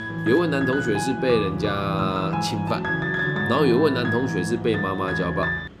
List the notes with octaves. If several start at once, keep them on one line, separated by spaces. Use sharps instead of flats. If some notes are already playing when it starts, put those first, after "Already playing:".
Already playing: A2 G#6
E3
A2 G#6
E3
F#2 G#6
F#6
C#3 E3
F#2 G#5
E3
E2 D6
C#3 F#3
A2 D6
E3
G#2 E6
E3 E6
G#2 G#5
E3
F#2 A5
C#3 E3 G#6
F#2 A6
G#6
D3 F#3 A6
G#2 A6
E3
A2
E3
G#2 G#6
E3
G#2
E3
G#2 A6
F#3
E2 G#6
C#3 F#3
A6